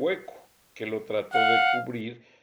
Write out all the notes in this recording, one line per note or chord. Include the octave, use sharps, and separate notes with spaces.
F5 F#5